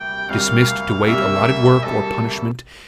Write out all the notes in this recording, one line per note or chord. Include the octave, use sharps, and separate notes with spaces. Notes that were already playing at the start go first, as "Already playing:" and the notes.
Already playing: D2 C3 G3 A#3 G5
D2 C3 G3 A#3 F5
F5
D2 C3 G3 A#3 E5
D2 C3 G3 A#3 A4